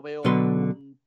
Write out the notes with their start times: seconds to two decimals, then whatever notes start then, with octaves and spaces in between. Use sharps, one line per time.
0.25 B2 D3 F#3 B4 C6